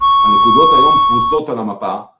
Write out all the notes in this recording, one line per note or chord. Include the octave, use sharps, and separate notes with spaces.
C#6